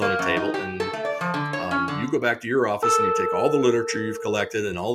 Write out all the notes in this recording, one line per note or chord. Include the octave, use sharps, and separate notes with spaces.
A#3
F#2
D#4
G4
A4
A3
D5
F3
D3
C#5
C#4
D3
A4 A#4 A5 E6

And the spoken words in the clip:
on a table and um, you go back to your office and you take all the literature you've collected and all